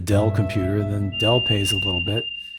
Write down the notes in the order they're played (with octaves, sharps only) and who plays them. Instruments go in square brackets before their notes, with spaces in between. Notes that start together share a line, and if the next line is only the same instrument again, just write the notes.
[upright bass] G2 A#2 [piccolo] E5
[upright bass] E1 B1
[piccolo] F7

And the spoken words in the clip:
Dell computer then Dell pays a little bit